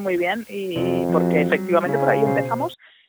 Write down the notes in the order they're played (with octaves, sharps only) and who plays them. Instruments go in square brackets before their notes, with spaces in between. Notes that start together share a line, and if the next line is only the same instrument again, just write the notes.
[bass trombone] F2 [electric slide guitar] C3 D5
[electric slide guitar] F3 F#4
F#3 G3
[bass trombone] C#3 [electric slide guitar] C#4 E4
[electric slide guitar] B2 C5